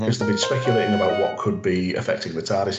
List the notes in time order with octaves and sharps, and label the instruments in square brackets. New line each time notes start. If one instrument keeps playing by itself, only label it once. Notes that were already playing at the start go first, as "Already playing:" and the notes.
[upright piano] A#4
C5
[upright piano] C#5 [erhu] F#5
[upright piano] D#5